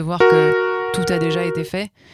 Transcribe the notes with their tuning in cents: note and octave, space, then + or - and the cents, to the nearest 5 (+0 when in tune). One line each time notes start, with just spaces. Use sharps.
F#4 +0 A#4 +0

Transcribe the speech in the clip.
voir que tout a déjà été fait.